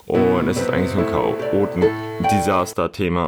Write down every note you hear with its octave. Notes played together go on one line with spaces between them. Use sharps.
B2 B3 E4
C3 C4 G4 B4
C3 C4
A2 A3 E4
G4 D5
A2 A3 A4
D5 G5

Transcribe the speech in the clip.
Und es ist eigentlich so ein Chaoten-Desaster-Thema.